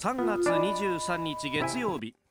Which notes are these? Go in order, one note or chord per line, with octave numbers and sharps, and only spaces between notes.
B3 F4
D4 D5 D#5 G#5 B5
C3 E4 G#5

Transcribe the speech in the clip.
3月23日月曜日